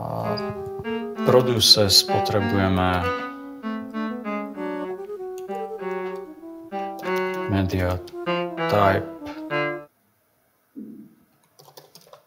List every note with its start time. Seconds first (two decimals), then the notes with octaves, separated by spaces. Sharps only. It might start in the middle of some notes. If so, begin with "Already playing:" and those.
0.23 G#3 G#4
0.38 G4
0.54 G4
0.84 A#3 A4
1.00 G#4
1.16 A3 G4
1.46 F4
1.77 F#4
2.08 G3
2.39 A#3
2.70 G#4
2.86 G4
3.00 B3 C#4
3.63 A3 C4
3.93 A3 D4
4.09 B3
4.24 G#3 C#4
4.55 F#3 D4
4.87 F#4
4.97 G4
5.07 G#4
5.18 F#4
5.48 G3 G4
5.54 A#4
5.59 A4
5.69 A4
5.79 F#3 G4
6.02 F#4
6.10 G4
6.26 D#4
6.36 D#4
6.41 E4
6.72 G3 E4
7.03 F#3
7.33 E4
7.50 D#4
7.64 D#4
7.96 F4
8.12 F4
8.26 F3 E4
8.38 F4
8.49 E4
8.57 E3
8.89 E4
9.20 D4
9.35 D#4
9.50 D3 F4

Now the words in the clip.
produces potrebujeme media type